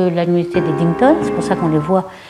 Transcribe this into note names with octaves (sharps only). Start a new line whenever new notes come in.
F4
C#2 G4 G6
G#3 D4 G#4
D3 A#3 C5
C6 E6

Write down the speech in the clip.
la luminosité d'Eddington, c'est pour ça qu'on les voit